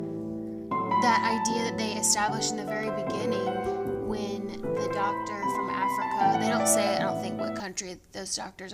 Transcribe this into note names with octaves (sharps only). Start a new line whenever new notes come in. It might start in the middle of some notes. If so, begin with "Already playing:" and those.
Already playing: A2 E3 G3
A2 F#3 A3 C6
B5
B5
A5
A2 F#3 B3
D3 G3 B3 F#5
E5
C5
A2 F#3 A3 C5
B4
C5
F#5
G4
A2 G3 B3
A2 E3 A3 B4
C5
C5
B5
C6
C3 G3 B3 B5
C6
C6
B5
A5
A2 E3 A3 G5
F#5
E5
D5
E5
F#5
A2 E3 B3
E5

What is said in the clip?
that idea that they established in the very beginning when the doctor from Africa, they don't say, I don't think, what country those doctors